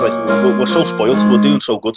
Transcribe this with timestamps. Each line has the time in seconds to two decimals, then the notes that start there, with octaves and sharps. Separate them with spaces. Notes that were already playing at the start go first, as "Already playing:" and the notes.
Already playing: A#2 F#3 A#3 D#4
0.27 G#3 C#4 F4 A#4
0.68 F3 A#3 F4
1.11 G#2 D#3 G#3